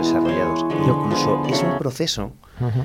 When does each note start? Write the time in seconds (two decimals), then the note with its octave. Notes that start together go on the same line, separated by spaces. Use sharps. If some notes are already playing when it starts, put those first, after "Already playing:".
Already playing: B2 E3 G#3 B3
0.25 E3 G#3 B3 C5 C#5
0.70 D3 F3 G#3 B3
1.11 D3 F3 G#3 B3
1.44 D5
1.51 C#3 F#3 A3 C#5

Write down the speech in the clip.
desarrollados. Y Yo- incluso es un proceso